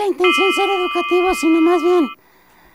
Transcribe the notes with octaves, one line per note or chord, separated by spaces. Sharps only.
D6 E6 C7 D#7 F#7 G7